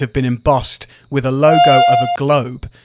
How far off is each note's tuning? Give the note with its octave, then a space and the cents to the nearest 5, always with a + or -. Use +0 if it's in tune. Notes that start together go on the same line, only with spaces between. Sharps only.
F5 +10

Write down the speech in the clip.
have been embossed with a logo of a globe